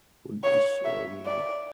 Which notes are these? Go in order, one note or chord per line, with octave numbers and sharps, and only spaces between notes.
C#5
E5
D5